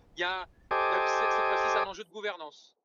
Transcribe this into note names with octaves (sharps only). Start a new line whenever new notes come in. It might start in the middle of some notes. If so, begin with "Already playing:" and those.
G4 A4 C5 D#5 G#5 D6